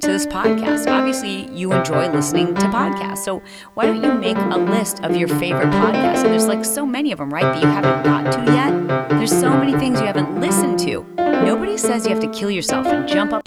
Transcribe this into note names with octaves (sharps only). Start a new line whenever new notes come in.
D4
A3
D4
C4
C3
C3
D3
F3
G3
G3
A3
C4
A3
G3
F3
F3
G3
F3
D3
C3
D3
G3
A3
C4
F4
C4
A3
C3
D3
C3
D3
C3
D3
F3
C3
D3
F3
D3
C3
D3
C3
D3
F3
G3
F3
F4
D4
C4
A3
A3
A3
C4
F4
D4
D4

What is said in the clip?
to this podcast. Obviously, you enjoy listening to podcasts. So why don't you make a list of your favorite podcasts? And there's like so many of them, right? That you haven't got to yet. There's so many things you haven't listened to. Nobody says you have to kill yourself and jump up